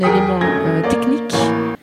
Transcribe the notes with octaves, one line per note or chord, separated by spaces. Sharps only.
E2 G#4 A#4 G5 D#6 B6
F#2 A3 G#6 A#6
A#3 C#5 D5
A1 E3 A#3 C#5